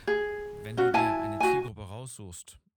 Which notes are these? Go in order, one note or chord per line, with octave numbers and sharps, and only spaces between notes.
G#4
C#4 F#4
E4 G#5 A5
F#4 G#5